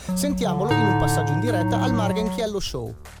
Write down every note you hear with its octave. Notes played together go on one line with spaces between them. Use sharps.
F#3
D3
A2 D#4
F#3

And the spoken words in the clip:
Sentiamolo in un passaggio in diretta al Margen Chiello Show.